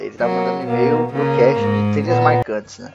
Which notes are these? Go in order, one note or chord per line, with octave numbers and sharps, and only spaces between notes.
F#3 A#3
B2 A#3
C#3 A#3
G#2
A#2 B3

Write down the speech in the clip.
Ele tá mandando e-mail pro cast de trilhas marcantes, né?